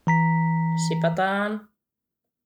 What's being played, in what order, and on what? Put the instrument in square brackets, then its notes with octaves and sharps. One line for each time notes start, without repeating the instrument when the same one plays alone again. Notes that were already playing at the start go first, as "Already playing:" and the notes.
[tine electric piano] E3 A#5 B6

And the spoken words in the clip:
sipataan.